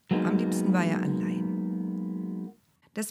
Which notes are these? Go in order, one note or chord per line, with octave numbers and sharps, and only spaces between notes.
F#3 G#3 A#3 B3 D#4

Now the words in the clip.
Am liebsten war er allein. Das